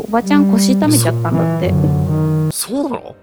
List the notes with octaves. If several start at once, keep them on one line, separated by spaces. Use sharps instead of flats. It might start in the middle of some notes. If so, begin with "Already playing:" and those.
G3
A#2
E3
F#2 D3
D#3